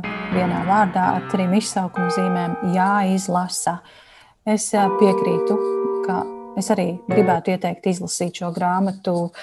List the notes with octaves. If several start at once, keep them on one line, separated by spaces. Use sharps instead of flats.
B1 G#3 C7 D#7
D2 G2 A#2
C3
A#4 G5 G#5 D#6 G6
A#3 G4 B4
B2 F#4 A4 C#5